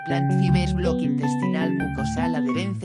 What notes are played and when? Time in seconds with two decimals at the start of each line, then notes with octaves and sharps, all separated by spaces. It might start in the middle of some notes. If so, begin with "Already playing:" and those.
Already playing: G5
0.10 C#3
0.30 F#3
0.48 D2
0.67 F#3
0.85 B3
1.04 C#3
1.23 B3 A5
1.42 F#3 B5
1.61 C#3 A5
1.80 D2 G5
1.98 A2 G5
2.17 B3
2.23 A5
2.36 B3
2.49 C#6
2.55 A2